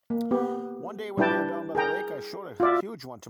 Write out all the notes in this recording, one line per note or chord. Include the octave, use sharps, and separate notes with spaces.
A#3
B3 G4
G3 D4 E4 B4 G5 A5
G#4 A#4 G5 A#5
F4 F#4 D5 E5